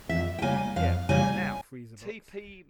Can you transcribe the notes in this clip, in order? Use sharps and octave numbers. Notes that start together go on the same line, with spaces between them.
F2 E5
G5
C#3 G3 A#3 G#5
F2 F5
C#3 G3 A#3 G#5